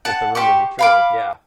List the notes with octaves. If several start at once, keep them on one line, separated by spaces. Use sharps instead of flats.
F#5 A5
G4 C5 C#6
F5 B5 D6